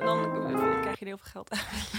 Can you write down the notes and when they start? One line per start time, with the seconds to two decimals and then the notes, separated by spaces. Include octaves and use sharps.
0.01 E3 C5
0.17 D#4
0.31 C4
0.45 C3
0.54 G#4
0.60 D#2 A4